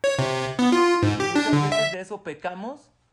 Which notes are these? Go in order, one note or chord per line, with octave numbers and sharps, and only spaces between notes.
C#5
C3
B3
F4
G#2
G4
D4
D3
E5